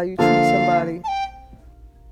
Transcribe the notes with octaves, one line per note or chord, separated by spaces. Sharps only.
D3 F3 A#3 F4 A4 F5
A5
G5